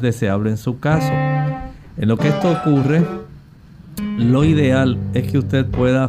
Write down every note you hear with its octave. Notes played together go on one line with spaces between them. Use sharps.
D3 C4
C#3 E3 G3 G#3 D4 A4 D5
F3 F#3 F#5
A#2 E6
C3 D5
F#3 G3 F4 A4
G#3
C#3
C2 G2 D3
E1 F#3